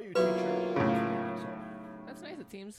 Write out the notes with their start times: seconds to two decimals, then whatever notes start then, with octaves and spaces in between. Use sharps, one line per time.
0.15 B1 F#3 A#3 E4 F4 B4 C#6
0.76 A2 C#3